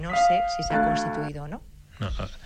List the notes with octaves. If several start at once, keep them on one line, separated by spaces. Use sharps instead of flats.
F5 D#6 B6
D2 A3 F5 F#6 A6